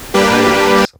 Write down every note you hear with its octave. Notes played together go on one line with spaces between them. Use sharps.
G3 A#3 D4 G4 B4